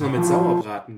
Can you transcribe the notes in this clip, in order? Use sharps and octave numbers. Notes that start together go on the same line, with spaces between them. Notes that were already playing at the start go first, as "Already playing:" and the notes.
Already playing: A2
F3